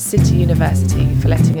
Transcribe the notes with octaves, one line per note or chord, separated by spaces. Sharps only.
E2 C3 D#3 F3
F#2
F#1 B1 C3
A1 A2 C4
B2 E3 G3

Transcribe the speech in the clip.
City University for letting